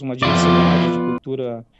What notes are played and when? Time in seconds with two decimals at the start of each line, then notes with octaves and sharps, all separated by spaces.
0.23 F2 F3 B3 E4 F4 D5